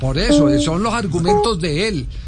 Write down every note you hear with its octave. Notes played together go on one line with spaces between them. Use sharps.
D4 D5
G#4 G#5